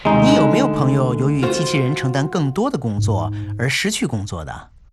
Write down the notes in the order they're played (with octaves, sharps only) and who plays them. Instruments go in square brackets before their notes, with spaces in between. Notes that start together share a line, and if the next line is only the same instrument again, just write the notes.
[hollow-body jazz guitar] D#2 C3 [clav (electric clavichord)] G#3 D#4
[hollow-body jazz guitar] D2 D3 D4
F4 F#4 C5
[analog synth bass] G#2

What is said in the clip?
你有没有朋友由于机器人承担更多的工作而失去工作的？